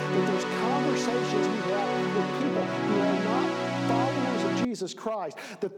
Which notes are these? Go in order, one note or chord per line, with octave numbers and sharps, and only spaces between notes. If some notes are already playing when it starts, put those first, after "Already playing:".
Already playing: D3 F#3 B3 F#4
B2 F#3 C#4 E4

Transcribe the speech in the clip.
That there's conversations we have with people who are not followers of Jesus Christ, that